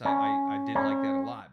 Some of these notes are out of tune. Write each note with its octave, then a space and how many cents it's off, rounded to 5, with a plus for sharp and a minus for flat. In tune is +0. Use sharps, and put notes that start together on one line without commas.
C#4 +0
C#4 -30